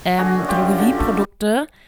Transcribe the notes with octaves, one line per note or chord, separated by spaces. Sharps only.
D3 F#4 G#4
F#2
F4 G4
F#2
D3
A3